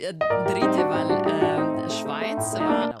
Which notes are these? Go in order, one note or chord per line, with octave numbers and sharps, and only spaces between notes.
D#5
A2 A#4 D5
A2 G4 A#4
G3 C4 D#4
G3 D4 F#4
A2 C4 D#4
G3 D4 F#4
A3 D#4 G4
A2 D4 F#4
A3 C4 D#4
A2
A3
A3
A3
A2
A3
D#4
A3 A#3 D4